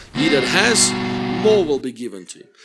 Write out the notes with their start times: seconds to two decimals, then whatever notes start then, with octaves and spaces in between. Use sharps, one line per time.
0.15 D2 C4
0.39 B2 G3